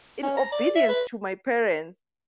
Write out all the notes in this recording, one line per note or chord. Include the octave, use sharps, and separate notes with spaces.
C#4
A#5
D5
E5
B4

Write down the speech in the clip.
in obedience to my parents,